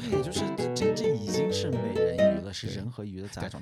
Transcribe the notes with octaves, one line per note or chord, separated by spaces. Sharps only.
D2 G4
D3 G3 C4 E4 G#4
B2 G#4
G3 A#3 D#4 A4
A#2 A4
F#3 A#3 D#4
A4
G2
E3 G3 A#3
B2 A4
G3 C4 E4 D#5